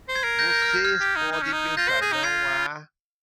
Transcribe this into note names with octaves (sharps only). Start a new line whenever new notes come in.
C5
G#6 C7
A#4
G6 A#6
G6
F6
G6
F6 G#6
G4
D#4
D#4
C#4
D#4
F4 G6 A#6
C5
G#4
D#4
F4 G#6 C7